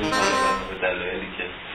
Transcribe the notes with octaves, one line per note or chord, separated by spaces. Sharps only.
D#3
C4
G3
C4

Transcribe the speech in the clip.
بود. حالا بنا به دلایلی که